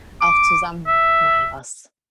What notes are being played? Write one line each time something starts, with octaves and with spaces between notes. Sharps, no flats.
D6
E5